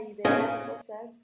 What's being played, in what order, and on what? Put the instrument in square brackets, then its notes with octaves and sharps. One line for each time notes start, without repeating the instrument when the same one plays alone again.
[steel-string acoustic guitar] C#3